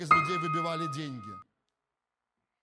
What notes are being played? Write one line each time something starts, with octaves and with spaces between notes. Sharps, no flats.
D#6 C7